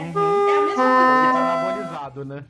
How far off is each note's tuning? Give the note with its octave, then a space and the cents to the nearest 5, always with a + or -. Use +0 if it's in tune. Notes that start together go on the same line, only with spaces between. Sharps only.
G#4 -45
C4 -35
E5 +20